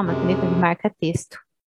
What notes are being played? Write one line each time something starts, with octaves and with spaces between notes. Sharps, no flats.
F#2 C3 G#3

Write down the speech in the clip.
Uma caneta de marca texto,